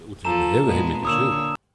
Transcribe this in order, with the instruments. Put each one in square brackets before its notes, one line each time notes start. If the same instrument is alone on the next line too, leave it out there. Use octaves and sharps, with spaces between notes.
[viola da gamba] F3 A4 [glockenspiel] A5 A#5 E7
[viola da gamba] A#2 G#3 B3
[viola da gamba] D3 A#3 C#5 [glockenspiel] D#6 E6 E7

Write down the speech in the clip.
útlendingastofnun hefur heil mikið svigrum